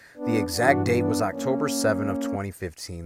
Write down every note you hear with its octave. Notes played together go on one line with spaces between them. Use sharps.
B3 D4
G2 E3 D4 F#4
B3 D4
A#3 C#4